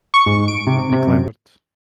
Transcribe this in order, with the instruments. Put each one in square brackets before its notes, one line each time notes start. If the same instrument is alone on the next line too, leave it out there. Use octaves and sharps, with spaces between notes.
[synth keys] C#6
G#2
D7
C3
C3
F#2